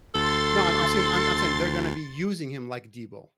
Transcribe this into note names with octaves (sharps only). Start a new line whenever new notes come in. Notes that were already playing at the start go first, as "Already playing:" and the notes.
D2 A4 C6 A6